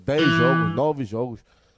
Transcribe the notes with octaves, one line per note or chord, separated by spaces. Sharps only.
E3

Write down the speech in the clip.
10 jogos, 9 jogos.